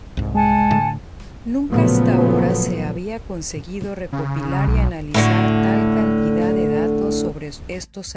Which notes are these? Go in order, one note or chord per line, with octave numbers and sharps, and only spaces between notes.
C2 G#2
G#3 F#5 G#5 A5
A2 D3
A#2 C#3 F3 F#3 A3 B3
C#3
B1
A2 D3 F#4